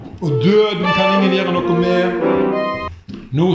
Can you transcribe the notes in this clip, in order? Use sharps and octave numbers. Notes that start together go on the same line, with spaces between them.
A4
D5 A5
C4 G#4
A#3 F4
E3 F#3 G3 C4 D4
D#5 C6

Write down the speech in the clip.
Og døden kan ingen gjøre noe med. Nå